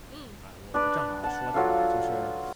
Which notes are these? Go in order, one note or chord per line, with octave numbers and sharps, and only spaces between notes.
D4 B4 D5
F#5 A5
F#3 F4 A4 F5